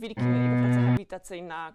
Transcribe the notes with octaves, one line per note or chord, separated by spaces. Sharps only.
B2